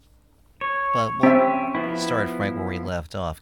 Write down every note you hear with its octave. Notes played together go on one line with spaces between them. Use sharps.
C#5
C4 C#4 G4 E5
F3 B3 E4